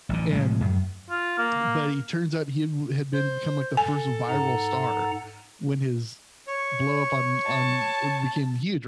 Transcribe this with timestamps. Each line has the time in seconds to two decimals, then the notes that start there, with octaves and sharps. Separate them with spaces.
0.09 A1 D3
0.32 A2 F3 G#3
0.61 F#2
1.11 F4
1.38 A#3
3.14 C5
3.77 A4 G#5
4.29 G#2 F#5 A#5
6.48 C#5
7.47 A5